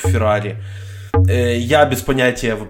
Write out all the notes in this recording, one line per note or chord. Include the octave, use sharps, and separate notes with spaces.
F#2
A2
G2
F#2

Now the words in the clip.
Феррари. Э, я без понятия